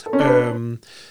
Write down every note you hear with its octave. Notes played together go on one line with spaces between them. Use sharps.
A4
C#4
D4
B4